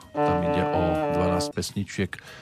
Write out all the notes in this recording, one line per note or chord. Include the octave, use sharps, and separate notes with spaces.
D3
D3
D#3
D3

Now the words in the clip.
tam ide o 12 pesničiek,